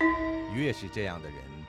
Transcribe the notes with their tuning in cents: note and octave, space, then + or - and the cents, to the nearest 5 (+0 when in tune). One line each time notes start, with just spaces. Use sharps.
E4 -30 E5 -45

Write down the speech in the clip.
越是这样的人，